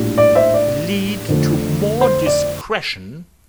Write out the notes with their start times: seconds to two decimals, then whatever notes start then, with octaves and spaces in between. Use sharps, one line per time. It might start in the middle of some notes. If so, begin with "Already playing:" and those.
Already playing: A#1 A2 G3 D4
0.18 D5
0.35 C5 E5
0.54 D5
1.28 F2 D3 A3
2.01 C5
2.26 D5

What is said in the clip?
lead to more discretion